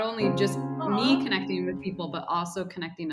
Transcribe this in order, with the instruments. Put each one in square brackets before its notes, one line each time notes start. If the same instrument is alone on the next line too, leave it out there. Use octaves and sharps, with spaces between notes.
[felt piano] C#3 C4 C#4 F4 G#4 C5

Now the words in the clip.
only just Aww. me connecting with people but also connecting